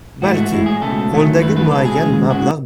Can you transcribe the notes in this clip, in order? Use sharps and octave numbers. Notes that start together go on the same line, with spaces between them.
G#2 E3 A3 F#4
F#4
A2 G#3 E4
G#4
C#2 B2 A3 A4
E2 D#3 F#3 A3
F#2 D#3 A3 B4
B4
C#2 B2 G#3 A4
G#4
D#2 C#3 G#3
C#3 G#3 F#4